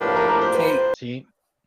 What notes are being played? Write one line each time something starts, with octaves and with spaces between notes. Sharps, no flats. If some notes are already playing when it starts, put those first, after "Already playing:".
Already playing: A2 F3 A#3 D4 G4 A#4 B4
A#4
A#4
C5
B4
C5